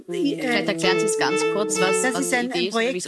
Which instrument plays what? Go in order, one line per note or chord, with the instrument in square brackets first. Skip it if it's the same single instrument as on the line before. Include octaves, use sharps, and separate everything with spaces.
[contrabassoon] F3
E3
D#3
E3
[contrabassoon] F3 [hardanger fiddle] A4
[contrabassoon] E3
D3
[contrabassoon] D#3 [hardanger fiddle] A4
[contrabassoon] E3
D#3
[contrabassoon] E3 [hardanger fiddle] A4
[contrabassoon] F#3
F3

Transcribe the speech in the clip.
Äh, Vielleicht erklären Sie es ganz kurz, was Das was ist ein, ein Projekt, ist,